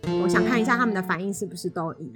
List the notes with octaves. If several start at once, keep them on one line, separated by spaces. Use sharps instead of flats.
D#3
F3
A3
F#3